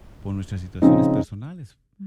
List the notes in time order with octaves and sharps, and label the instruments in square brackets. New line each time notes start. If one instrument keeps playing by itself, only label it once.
[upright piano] C#3 F3 C4 D#4